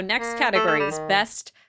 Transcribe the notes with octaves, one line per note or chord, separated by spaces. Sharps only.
A#3
A3
A3
G3
D#3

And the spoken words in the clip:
Next category is best